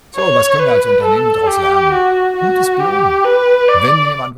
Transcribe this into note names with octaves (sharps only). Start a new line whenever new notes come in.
C#5
B4
A4
G4
F#4
F#4
G4
B4
D5